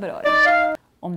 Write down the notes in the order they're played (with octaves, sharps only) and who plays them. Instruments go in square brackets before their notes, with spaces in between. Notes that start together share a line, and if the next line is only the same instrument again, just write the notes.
[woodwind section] D#4 D5
F5